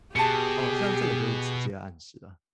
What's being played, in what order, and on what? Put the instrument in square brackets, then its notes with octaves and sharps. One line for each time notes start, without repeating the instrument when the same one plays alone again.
[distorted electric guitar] B2 [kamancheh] G4 G#4 [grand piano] A5 C#7